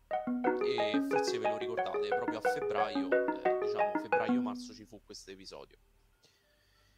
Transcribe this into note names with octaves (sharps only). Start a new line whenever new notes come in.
D#5 F#5
B3
D#4 F#4 B4 F#5
G#4
D#5 G#5
C#4
G#4 B4 G#5
F#4
D#5 G#5
F#4
C#5 F#5
G#4
B4 F#5
D#4
B4 F#5
G#4
C#5 F#5
C#4
F#4 B4 D#5
D#4
F#4 D#5 F#5
G#4
D#5 G#5
D#4
B4 G#5
B3